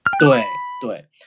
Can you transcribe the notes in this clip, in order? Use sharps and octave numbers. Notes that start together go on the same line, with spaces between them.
F6
G5
F#6
D6
B5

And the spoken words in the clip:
对对。